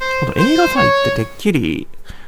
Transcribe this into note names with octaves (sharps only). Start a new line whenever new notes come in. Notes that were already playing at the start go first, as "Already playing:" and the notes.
Already playing: C5
C5
C#5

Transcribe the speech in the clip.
この映画祭っててっきり、